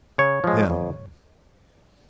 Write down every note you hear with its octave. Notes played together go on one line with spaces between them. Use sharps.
C#3 C#5
F3 G#3
F2